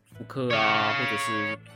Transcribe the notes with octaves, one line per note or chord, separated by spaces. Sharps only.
C#5 F5